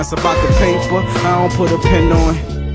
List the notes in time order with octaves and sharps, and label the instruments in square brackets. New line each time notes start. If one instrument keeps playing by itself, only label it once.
[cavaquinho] C5
[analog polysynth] A#2 B5
[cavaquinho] A#4